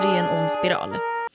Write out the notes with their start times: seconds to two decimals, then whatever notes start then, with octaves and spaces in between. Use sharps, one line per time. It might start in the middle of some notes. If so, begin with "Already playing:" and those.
Already playing: D4 G#4
0.91 A#4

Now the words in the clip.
det en ond spiral.